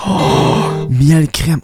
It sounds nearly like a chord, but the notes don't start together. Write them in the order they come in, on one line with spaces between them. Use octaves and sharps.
D4 G3 D#3 A3